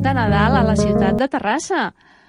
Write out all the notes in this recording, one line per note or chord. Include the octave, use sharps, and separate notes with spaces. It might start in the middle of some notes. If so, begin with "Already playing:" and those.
Already playing: G#1 G#2 F3 C#4
D#2 D#3 G#3
G3
C2 C3 F3 G#3
A#3